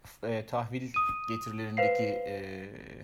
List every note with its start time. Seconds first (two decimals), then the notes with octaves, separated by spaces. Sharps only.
0.94 D#6 D#7
1.77 B4 C5 F5 C7